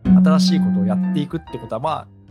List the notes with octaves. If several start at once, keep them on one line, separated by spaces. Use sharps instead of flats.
F#3